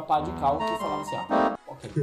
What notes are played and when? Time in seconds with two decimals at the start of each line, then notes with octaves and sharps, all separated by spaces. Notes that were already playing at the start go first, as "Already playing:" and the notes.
0.17 E2
0.60 A3 A#5
0.80 G3 C6
1.07 A#5
1.30 G3 A3 A#3 C4 D#4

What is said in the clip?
pá de cal que falava assim: ah, ok,